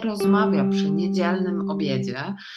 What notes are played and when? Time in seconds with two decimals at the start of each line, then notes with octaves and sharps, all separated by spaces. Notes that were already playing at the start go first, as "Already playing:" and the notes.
0.20 G3 G4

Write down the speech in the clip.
rozmawia przy niedzielnym obiedzie